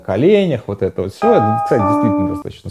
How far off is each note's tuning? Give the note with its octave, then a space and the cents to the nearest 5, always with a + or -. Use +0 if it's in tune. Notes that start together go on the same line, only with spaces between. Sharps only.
E5 -35 G#5 -45 D#6 +0
D4 +0 D6 +0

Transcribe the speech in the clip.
коленях, вот это вот все. Это, кстати, действительно достаточно